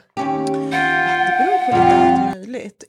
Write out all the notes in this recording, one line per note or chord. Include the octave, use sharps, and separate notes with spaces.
D#2 C#4 G4
F4 F#5 G5
F2 C3 G3 F4